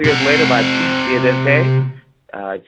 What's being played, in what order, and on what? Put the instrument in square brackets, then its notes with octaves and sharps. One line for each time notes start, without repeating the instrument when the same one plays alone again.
[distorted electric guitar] C3 F#5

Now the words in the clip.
years later by Pièces d'identités, uh,